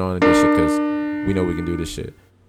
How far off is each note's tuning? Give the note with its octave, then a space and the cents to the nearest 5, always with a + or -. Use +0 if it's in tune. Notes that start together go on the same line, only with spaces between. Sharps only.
D4 +25 A#4 +0